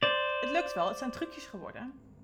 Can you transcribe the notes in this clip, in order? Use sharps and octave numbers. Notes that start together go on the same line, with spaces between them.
C5 D5